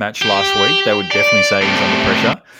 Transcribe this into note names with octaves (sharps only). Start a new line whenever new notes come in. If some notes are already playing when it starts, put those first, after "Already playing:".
G4
D5
A2 C3